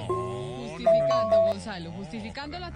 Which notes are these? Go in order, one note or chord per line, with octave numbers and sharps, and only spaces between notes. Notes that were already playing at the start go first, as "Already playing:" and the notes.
F#4
E5
C#6
E5